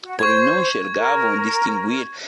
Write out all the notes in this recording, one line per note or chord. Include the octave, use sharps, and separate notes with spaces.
F#4
C5 C#6 G#6
A#4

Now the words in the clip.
porém não enxergavam distinguir